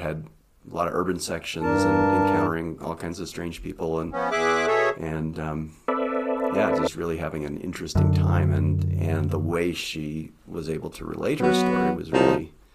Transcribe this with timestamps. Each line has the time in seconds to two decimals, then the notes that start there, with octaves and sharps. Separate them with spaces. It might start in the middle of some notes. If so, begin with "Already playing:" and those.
1.62 G2 D4 A#4 A5
4.13 F3 B3 C#4
4.31 E2 G#4 E5 D6 F#6
4.67 B2 G#4 A4 C#5 E5
5.88 C4 A4 B4 D5 E5
7.95 F#2 D3
11.41 F#3 B3 F#4
12.13 C2 F3 F#3 D#4